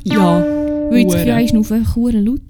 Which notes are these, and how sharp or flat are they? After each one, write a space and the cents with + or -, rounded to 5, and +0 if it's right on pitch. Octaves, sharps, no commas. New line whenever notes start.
D4 +20